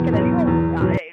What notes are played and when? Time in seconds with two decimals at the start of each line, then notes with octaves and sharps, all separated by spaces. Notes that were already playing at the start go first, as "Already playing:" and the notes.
Already playing: E2 B2 F#3 B3
0.13 B2 F#3 B3
0.47 E2
0.80 B2 F#3